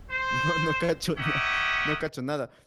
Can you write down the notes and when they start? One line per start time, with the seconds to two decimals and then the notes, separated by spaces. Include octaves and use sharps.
0.11 C5
1.16 G4 A#4 C#5 D#5 E5 F#5